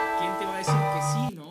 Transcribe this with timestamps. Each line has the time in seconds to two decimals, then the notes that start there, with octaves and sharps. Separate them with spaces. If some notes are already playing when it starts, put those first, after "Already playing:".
Already playing: E4 A4 D5 G5
0.67 D3 D5 G5 B5 D#6